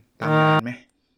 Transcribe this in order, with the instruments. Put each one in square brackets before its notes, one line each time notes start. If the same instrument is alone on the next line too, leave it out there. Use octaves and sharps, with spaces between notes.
[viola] D#3